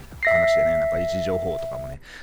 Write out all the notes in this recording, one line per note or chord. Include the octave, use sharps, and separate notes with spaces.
E5 A#6 C7